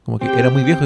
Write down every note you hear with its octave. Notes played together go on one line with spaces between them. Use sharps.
C4 G4 G5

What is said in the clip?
Como que era muy viejo.